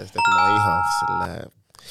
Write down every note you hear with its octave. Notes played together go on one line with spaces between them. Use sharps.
A#5
F6
E6
G#5
E6